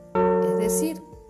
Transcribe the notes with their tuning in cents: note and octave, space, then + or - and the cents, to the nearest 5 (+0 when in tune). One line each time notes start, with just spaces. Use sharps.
F#3 -10 A4 +45